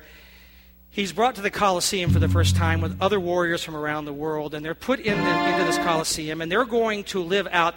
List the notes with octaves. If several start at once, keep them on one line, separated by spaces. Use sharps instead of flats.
F#2 C#3
E3 G3 D4 F4 A6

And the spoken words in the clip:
he's brought to the Colosseum for the first time with other warriors from around the world, and they're put in the, into this Colosseum, and they're going to live out,